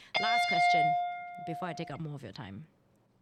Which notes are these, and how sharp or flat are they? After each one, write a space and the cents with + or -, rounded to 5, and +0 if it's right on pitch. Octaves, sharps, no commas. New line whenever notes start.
F5 +20